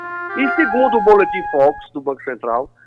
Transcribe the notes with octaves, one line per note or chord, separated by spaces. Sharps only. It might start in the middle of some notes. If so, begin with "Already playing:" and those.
Already playing: F4
G4
F5
G5
G#5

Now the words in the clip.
E segundo o Boletim Fox do Banco Central,